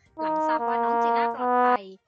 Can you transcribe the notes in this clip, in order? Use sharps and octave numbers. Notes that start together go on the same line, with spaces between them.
D#4
A#3
B3